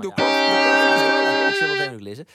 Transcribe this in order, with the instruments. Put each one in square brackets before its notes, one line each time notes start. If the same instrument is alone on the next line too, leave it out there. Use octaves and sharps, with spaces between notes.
[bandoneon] C#4 D#4 [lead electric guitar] G4